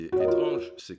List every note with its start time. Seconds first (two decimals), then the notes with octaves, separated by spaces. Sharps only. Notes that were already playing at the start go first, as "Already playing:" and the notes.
0.12 F#4
0.16 C#5
0.20 D#5
0.24 A#4
0.28 F4